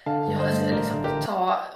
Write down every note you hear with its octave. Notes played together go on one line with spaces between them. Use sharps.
D3 F5 A5
G2
C5 D#5
A3
A1 A#4 D5
D3
G4 A#4